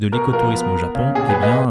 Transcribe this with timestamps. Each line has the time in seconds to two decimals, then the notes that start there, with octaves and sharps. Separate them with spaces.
0.12 B2 A#4
0.33 F3 A#4
0.54 B3
0.75 B3
0.95 C#3
1.15 A#2 G#4
1.29 G#4 B4
1.36 A#2
1.43 B4 D#5